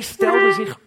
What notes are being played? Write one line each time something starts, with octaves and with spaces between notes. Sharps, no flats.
G4
F4
G4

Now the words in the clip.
stelde zich